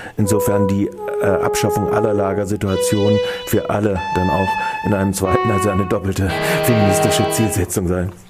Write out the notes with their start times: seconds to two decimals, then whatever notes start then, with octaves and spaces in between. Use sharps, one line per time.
0.23 B4
0.98 G#4
2.68 B4
3.96 A5
5.25 F#4
6.29 D#3 E4 G#4 D5 G5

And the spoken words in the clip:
insofern die äh, Abschaffung aller Lagersituationen für alle dann auch in einem zweiten, also eine doppelte feministische Zielsetzung sein.